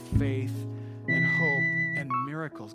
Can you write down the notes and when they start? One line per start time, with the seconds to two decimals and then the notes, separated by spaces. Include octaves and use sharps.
0.12 A2 C#4
1.08 C3 E3 B6
2.10 C#6 E6